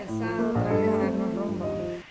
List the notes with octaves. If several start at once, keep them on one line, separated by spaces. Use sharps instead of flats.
A2
F3
A#3
A#1
G2 A4
A3
C4
A3
F3
G2
D#2 D#5
F3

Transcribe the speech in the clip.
el sábado otra vez a darnos rumba.